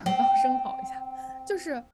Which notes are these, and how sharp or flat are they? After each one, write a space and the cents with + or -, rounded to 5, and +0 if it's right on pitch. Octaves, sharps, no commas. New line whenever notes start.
C4 +0 G5 -40